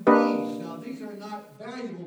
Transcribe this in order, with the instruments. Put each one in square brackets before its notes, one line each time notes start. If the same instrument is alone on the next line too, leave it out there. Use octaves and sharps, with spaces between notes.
[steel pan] A#3 D4 G4 B4 D#5